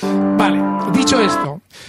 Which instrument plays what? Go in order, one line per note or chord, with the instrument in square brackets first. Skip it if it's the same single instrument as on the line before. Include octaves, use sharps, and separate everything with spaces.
[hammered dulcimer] D3 [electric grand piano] G3 D4 G4 D5
[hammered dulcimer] D3
F3
G3
F3 A3
A3 C4
C4 E4
E4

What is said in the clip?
Vale, dicho esto,